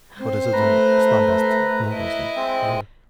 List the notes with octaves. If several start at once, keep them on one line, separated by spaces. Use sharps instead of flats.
C4 C5
A3 B4 A#5
E4 D#5
G#3 C4